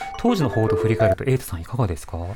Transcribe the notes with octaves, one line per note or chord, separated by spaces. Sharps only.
G5
C6
G4
D#4
D#5
A4
F4
E5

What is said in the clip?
当時の報道を振り返ると、エイトさんいかがですか？